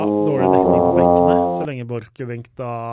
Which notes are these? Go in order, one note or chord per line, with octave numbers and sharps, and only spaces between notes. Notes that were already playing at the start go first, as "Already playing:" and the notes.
Already playing: G#2
F#2
F2
F2